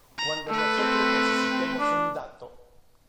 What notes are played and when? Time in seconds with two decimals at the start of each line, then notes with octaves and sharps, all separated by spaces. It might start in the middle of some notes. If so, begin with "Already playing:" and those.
0.18 A#5
0.49 A3 A4 B4
0.79 C4
1.80 D4